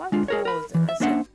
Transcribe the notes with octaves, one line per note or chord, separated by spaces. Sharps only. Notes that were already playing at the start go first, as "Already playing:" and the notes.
G#3 D4 F4
G#4 A#4 C#5
A#4 B5
E3
E5
A#3 C#4 D4 C5 E5 F#5